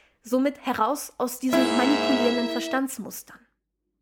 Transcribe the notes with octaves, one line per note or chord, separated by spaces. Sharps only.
G#2 A#3 E4 E5